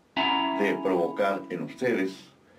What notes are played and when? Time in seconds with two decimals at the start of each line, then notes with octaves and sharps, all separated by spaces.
0.17 C#4 E4 E5 F#5 G#5 A#5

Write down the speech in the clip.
de provocar en ustedes